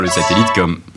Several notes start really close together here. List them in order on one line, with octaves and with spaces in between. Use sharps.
C#5 E5 B5 C#6 A5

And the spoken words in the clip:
le satellite comme